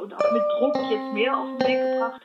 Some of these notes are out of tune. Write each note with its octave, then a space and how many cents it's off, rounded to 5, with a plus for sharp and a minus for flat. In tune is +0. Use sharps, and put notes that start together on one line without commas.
D5 +20
C4 +25
C4 -15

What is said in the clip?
und auch mit Druck jetzt mehr auf den Weg gebracht